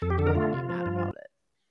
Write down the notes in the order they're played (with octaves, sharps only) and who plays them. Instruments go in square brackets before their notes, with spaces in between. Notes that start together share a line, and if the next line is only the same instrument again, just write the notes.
[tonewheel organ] F2 A4
G4
D3 A4
A#4
A3 F4
C3
F3
G2